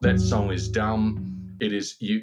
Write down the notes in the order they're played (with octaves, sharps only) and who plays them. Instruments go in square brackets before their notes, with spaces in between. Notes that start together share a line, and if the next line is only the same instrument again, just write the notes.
[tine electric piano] D#2 G#2 F#3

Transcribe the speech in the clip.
That song is dumb. It is you.